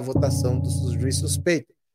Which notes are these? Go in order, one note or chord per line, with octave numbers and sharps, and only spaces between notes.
F#2 B2 D3 C#4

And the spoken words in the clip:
votação do juiz suspeito.